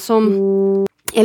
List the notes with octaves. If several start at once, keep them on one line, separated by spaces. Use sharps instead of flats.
G3